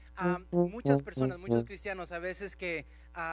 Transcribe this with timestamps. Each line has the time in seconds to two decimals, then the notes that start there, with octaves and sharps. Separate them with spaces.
0.22 F3
0.53 F3
0.85 C#3
1.17 C3
1.48 A#2